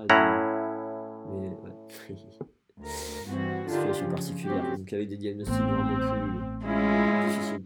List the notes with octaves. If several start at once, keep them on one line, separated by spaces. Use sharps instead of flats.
A2 C#4 E4 F#5 A#5
D2 A#4
G2 E3 C4 F#4
D3 D#3 D4 F4 G4
C#3 F3
A3 C4 C#4 F#4 G4
A1 B3 C4
G#3 C#4 E4 F4